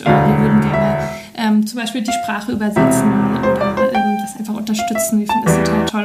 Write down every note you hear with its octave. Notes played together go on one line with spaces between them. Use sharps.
E1 D2 D3 F5
E5
F5
E1 E2 C3 E5
C5
D5
C5
G5
F5
E5
A5
E2 E3 G3